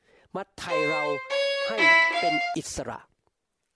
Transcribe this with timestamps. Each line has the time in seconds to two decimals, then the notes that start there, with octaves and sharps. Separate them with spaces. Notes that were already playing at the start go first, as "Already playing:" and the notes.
0.68 C5
1.30 C#5
1.77 E4
2.12 F5